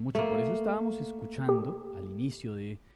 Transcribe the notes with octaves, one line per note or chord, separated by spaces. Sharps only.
A3 A#3
G4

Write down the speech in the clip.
mucho. Por eso estábamos escuchando al inicio de